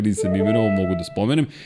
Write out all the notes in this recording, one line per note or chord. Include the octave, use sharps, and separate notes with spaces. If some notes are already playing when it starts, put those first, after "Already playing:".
A4
D#5
E5
A4
E5